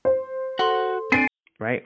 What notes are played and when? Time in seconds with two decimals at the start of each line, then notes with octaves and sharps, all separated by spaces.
0.05 C5
0.59 F#4 A4 F#5 C6
1.12 C4 D4 G#5 A6 C7 D7 D#7